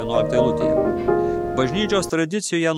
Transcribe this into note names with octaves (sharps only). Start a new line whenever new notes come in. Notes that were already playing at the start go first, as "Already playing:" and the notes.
Already playing: F1 D#2 A#3 G#4 A#4 D5 D#5
D#3 C5 D#5
D#5
D#2 A#4 D5
F1 D#4
G4
G#3 F4
F3 F4 G#4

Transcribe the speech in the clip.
11 eilutėje. Bažnyčios tradicijoje